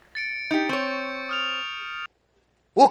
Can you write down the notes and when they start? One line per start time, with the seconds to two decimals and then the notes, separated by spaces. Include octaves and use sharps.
0.15 A6 C#7 D7
0.51 D#4 G4 G6 C#7
0.69 C4 C#5 C#6
1.29 D#6 F6 F7